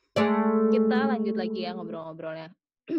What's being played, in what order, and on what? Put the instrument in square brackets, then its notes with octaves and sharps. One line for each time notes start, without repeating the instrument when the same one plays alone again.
[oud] G#3 A3 D5